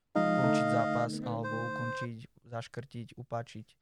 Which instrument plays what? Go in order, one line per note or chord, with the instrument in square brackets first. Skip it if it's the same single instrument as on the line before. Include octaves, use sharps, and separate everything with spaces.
[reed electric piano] F3 G#3 D#4 [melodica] D#5 F5
[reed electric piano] D3 A3 D#4
[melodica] C5